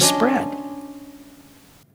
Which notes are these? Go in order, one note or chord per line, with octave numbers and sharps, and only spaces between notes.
C#4 D4 D#5 C6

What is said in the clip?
spread.